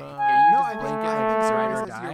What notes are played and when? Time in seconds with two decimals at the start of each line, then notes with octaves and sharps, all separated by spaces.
0.19 G#5
0.71 A3